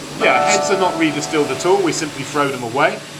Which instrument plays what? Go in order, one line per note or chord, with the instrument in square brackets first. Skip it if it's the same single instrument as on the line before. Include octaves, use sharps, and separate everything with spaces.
[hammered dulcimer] D5 E5 F#5 A5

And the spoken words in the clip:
Yeah, heads are not redistilled at all. We simply throw them away.